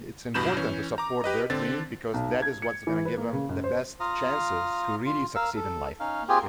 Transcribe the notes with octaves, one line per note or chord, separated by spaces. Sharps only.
E2 G2 B2 B5 G6 E7
E3 C#4
A#5 D6
G4 B4 D#5
D3 C4 A6
B1
G#6
C#7
E3
B4
A#3
C#3
F#2
C5
F4 F5 A#5 D#6
F4
A#4 F5 E6
A4
C#4 D#4 F5
C4 F4 G4 G#4